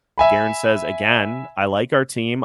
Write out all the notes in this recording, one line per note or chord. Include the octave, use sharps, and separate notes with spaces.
E5 G#5 B5